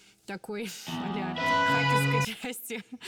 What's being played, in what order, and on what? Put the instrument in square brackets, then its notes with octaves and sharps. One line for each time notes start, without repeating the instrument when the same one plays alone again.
[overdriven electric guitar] E2
[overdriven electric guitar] C#4 E5 [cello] B4
[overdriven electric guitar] C#3